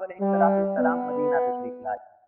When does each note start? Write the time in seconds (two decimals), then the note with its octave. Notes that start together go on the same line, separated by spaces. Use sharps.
0.20 G3
0.78 B3